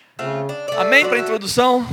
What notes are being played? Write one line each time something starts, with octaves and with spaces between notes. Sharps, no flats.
C#3 A3 C4 F4
D4
A3 A4 D5
F#3 F4 F#4 D5
E4 A4